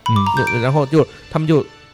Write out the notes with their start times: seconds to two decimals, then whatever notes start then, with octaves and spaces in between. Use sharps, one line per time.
0.06 B5
0.16 D6
0.27 A#5
0.37 G6
0.47 D7